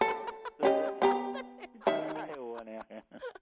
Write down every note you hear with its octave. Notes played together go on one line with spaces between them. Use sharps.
A4
C#4 G4 D#5
B3 G4 A#5
D#3 E5